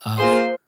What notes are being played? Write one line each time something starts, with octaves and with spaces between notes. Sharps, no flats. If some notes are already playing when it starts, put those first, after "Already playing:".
A#3 F4 G#4 C5 C6